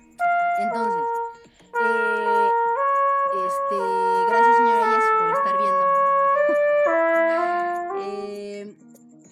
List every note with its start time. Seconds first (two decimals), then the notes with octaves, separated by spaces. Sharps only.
0.20 F5
0.72 A#4
1.75 A#4
2.26 A#4
2.76 C#5
3.29 C#5
3.79 A#4
4.31 A#4
4.82 A4
5.33 C#5
6.35 D5
6.87 E4
7.38 F4
7.90 G4